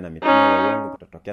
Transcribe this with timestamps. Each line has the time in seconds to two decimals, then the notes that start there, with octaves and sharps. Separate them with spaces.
0.22 C#4 D#4